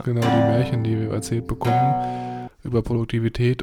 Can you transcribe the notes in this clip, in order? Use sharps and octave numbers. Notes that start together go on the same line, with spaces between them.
F2 D3 G3 D5
B2 F#3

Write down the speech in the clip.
Genau, die Märchen, die wir erzählt bekommen über Produktivität.